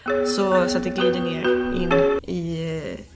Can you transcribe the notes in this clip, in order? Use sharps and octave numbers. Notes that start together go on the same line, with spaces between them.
B3 G#4 C#5
B3 G#4 C#5
B3 F#4 B4
B3 F#4 B4
C#4 G#4 C#5